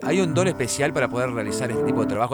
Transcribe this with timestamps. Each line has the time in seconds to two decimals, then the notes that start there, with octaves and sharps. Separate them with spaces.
0.02 G2 C3
1.47 A2
1.72 D3
1.83 G2 C3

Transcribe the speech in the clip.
hay un don especial para poder realizar este tipo de trabajo.